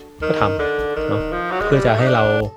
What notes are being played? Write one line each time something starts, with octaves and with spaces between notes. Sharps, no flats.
D#3
D3
D#3
F3
F#3
G#3
G3
A3
D#4
D4